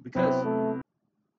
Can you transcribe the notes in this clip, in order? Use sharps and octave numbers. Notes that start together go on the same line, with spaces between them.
C3 F#3 B3 C4 E4
A3